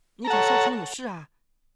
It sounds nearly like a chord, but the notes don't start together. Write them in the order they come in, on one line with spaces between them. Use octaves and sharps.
A#5 A4 F#5 C#5